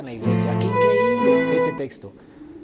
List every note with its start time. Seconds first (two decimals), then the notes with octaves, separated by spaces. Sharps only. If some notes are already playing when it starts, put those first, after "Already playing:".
0.23 A2 F3 A3
0.71 B4
1.19 E3 A3 C4 B4